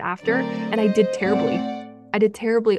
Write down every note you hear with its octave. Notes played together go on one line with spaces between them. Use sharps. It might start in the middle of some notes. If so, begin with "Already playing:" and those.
D3 F#3 A3 C4 A#4 D5
C5 D#5
A2 A3 C4 D5 F#5